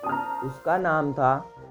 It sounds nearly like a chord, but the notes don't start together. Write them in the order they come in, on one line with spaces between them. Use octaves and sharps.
D#6 A5 F6 A#5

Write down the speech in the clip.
उसका नाम था